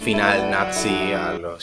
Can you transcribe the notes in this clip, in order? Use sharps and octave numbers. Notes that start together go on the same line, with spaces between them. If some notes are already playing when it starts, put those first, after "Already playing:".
Already playing: A3 D4 E4
E4
B4 E5
D5 F#5
F#3 D5 F#5
D5 F#5
E4 A4
D4 F#4
E4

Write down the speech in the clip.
final nazi a los